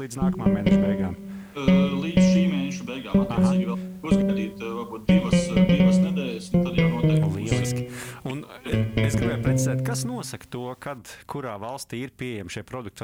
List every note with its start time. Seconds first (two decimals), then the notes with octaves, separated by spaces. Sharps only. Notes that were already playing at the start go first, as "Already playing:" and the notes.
0.22 F#3
0.46 G3
0.66 F#3
0.71 G3
1.68 F#3
2.17 F#3
3.14 G3
3.38 F#3
4.11 G3
5.09 F#3
5.33 F3
5.56 F#3
5.69 F3
5.80 F#3
6.54 F3
6.78 E3
7.03 D#3
7.51 B2
8.73 A2
8.97 A2
9.14 A2
9.22 A#2
9.46 C3